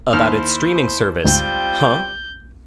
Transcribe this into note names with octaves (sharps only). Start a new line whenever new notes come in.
D#2 E4 C5 F6
D2 G#2 G3 C4 F4 G6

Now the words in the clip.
about its streaming service, huh?